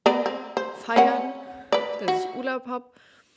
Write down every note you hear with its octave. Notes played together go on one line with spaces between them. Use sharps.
B3 A#4 D5
C4
C5
C4 C#4 F#5
B4 D5
F#4